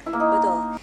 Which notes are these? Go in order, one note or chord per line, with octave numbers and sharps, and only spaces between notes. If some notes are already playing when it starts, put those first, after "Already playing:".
E4
A#3
D#4